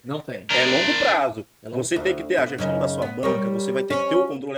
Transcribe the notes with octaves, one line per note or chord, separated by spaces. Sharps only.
D4 A#4
D2
B3
F#2 C#3 D#4
B3
G3 A#4 C#5
C#4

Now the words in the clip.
Não tem. É longo prazo. É longo você prazo. tem que ter a gestão da sua banca, você vai ter que ter o controle